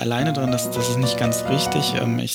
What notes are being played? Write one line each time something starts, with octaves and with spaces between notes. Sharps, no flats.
A#2 F5
D#5
F#3 B3
B4
A#2 D5
D#5
F#3 B3 F5
F#5
A#2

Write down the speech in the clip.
alleine dran, das, das ist nicht ganz richtig. Ähm, ich